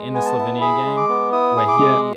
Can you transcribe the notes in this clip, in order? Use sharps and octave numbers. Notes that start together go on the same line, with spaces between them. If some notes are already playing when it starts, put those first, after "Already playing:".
Already playing: G#3
B3 G#5
A5
E4
G#4 B5
G#3
D6
B3
E4 D#6
G#4
D6
G#3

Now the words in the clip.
in the Slovenia game where he